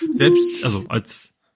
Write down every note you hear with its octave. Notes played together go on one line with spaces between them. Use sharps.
E4
D#4
B3
F4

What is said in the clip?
Selbst, also als